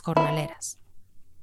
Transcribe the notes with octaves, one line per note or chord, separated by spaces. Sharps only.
E4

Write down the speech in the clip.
jornaleras?